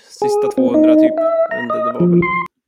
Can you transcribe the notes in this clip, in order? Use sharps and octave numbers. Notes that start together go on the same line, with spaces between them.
G#4
C4
D#4
E5
A#5
D#5
F3
C6